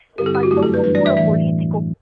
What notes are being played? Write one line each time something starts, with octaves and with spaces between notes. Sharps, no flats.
G2 D3 G3 C4 E4 G4
A4
G4
F#4
F#2 F#3 A3 E4 G4
A4
B4
E3 G3 D4 F#4 B4
D5
E5
A2 E3 A3 E5